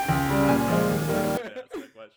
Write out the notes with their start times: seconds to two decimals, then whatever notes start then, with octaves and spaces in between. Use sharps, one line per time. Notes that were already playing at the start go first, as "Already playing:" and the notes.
Already playing: G5
0.08 C#2
0.29 C#3 G3
0.48 A#2 G#5
0.68 F3 G#3
0.89 D#2
1.08 D#3 G3 A#3